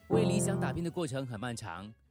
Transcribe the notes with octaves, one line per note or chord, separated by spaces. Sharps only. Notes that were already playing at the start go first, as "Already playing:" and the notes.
F2 C3 G3 C4